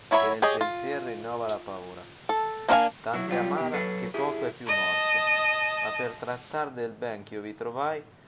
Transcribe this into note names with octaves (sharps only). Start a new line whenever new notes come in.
F#3 E4 C#5 E5 B5
G4 G#4 C#5 D#5
F4
A4
A#3 D4 C5 F5 G#5
F#3 E4 F#4
F#3 G3 F4 G4
B2 G4
F#3 A4 B4
E4 G4 G#4
D#5 A5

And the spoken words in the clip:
che nel pensiero rinnova la paura. Tante amara che poco è più morte, ma per trattar del ben ch'io vi trovai,